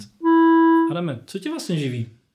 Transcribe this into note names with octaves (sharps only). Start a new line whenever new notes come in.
E4